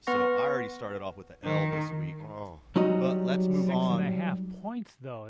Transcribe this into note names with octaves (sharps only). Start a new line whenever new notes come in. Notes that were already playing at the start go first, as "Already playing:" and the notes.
B3 B4 F#5 C#6 A#6
D#3
F#3 G3 D#4 F#4 D#5 A#5